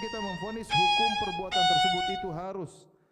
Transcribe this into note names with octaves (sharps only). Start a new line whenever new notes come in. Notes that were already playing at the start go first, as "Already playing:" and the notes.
Already playing: A#5
G#5
F#5